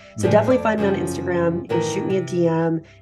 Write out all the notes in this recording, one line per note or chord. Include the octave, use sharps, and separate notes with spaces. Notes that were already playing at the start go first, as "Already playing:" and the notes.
A2 G3 G#4 C5 G#5
F2 D5
F#2 C#3 E3 F3
F#2 A2 D#3 E3 A#4
C3